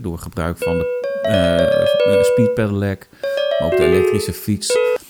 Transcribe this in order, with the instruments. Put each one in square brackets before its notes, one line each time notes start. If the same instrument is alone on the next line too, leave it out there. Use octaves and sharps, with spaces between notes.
[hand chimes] B4
C#5
E5
D5
D5
C#5
D5
D5
B4
B4
C#5
D5
E5
F#4
G#4
A4
B4
A4